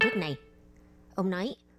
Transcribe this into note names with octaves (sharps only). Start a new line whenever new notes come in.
A4